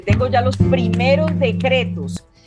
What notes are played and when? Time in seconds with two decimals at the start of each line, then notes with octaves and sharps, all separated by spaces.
0.10 G2
0.60 G2 F3